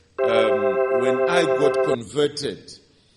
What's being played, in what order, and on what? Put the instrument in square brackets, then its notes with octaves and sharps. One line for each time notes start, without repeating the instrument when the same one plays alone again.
[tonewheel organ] G4 C5 E5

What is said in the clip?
um, when I got converted,